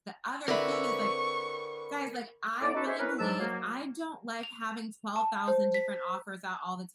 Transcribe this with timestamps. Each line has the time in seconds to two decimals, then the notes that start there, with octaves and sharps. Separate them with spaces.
0.48 D3 C4 E4 A#4 B4 E5 C#6
2.62 A2 B3 D5
2.75 D#4 F#4 A4 B4 D5
2.87 G#4 C5 C#5 E5
2.99 C#4 E4 A#4 B4
3.19 G#2 F#3 D4 A5 E6
3.39 F#3 A#3
4.43 F7
5.16 A5
5.48 C5
5.74 B6